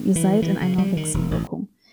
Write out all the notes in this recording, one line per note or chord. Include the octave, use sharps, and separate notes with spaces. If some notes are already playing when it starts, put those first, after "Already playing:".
E3
E3
C#3
G3
D#3
E1
A1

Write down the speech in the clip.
Ihr seid in einer Wechselwirkung.